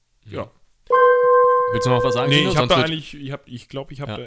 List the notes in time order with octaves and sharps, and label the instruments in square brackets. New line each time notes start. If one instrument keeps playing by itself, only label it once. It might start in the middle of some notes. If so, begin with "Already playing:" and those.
[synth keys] B4 C6 G6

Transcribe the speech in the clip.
Ja. Willst du noch was sagen? Nee, Kino? ich habe da eigentlich, ich glaube, ich glaub, ich hab ja.